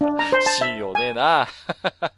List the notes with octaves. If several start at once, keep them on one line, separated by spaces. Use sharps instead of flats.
D4
A#5
C5
A5
E5
G#5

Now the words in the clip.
信用ねえな。